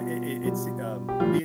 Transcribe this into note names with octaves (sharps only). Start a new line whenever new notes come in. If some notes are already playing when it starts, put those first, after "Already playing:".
Already playing: B2 G3 F4
B2 G3
G4
A2 E3 G3 F4